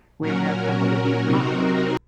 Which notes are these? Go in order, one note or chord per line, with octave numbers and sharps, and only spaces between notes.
A#2 F#3 C#4 F#4 A#4
F#4 A#4
C3 F#3 C4 D#4 F#4 A#4